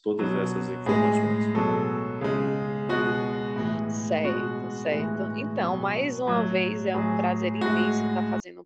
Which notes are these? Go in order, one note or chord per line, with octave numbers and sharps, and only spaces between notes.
B2 F#3
A2 G#3 G#4
B2 F#3 A4
C#3 G#3
B2 G#3 F#4
A2 E3 G#3
B2 G#3 F#4
A2 E3 G#3
B2 F#3
A2 F#3
A2 F#3 G#4
A2 G#3 F#4